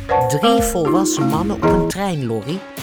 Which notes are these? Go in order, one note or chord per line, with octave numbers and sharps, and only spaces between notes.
B4 C5 D5 F#5 A5 C#6
A3 A#4 F5 D6
D#4 F4 G4
A3 C#4 E4
E3 B3 E4 G#4 D#5 A#5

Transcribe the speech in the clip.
Drie volwassen mannen op een treinlorry,